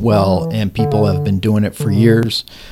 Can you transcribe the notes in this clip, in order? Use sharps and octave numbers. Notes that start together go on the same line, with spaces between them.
E3
F#3
E3
D3
C#3
D3
D3
C#3
B2
C#3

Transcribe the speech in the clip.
well, and people have been doing it for years.